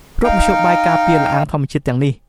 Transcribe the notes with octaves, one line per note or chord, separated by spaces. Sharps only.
D#4 F5 G5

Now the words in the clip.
រកមធ្យោបាយការពារលាងធម្មជាតិទាំងនេះ